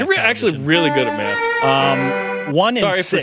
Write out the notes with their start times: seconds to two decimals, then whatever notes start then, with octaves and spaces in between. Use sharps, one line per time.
0.74 D4 A5
1.24 A#4
1.79 G3 B4